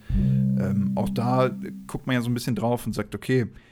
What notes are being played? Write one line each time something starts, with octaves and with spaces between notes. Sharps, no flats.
C3 G3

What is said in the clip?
ähm, auch da guckt man ja so ein bisschen drauf und sagt, okay,